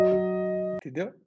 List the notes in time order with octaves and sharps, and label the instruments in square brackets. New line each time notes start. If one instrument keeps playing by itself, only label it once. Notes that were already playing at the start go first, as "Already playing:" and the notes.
Already playing: [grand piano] F#3 D#5
F#3